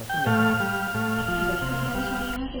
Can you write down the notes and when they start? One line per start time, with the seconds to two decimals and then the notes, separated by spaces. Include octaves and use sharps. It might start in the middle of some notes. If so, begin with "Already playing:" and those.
0.09 G5
0.26 A2 F5
0.60 G3
0.94 A2
1.28 F3
1.62 C3
1.95 G3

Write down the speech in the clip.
වශයෙන් දකින්න ඕනේ. දැක්ක දැන් සමහරවිට